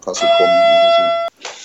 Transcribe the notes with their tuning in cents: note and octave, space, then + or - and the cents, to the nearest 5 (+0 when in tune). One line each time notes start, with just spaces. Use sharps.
E5 +40